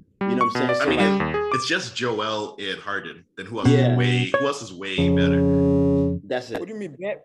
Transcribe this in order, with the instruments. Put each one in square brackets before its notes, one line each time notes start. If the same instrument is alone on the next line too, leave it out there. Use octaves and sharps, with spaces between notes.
[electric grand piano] G3
C#6
B2
D5
D#2
G3
D#2
G#4
D6
[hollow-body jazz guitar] B2
C#5
[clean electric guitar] F2 [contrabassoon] C#3